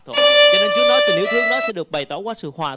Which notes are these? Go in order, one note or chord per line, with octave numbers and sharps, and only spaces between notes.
D5
D5
E5